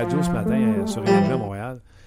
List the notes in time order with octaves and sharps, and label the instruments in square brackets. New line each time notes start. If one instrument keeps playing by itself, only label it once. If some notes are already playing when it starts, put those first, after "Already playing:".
Already playing: [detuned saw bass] F3
A3
G3
A3
G3
[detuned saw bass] F3 [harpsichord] G3
[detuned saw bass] E3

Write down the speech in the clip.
radio ce matin euh, sur Énergie à Montréal.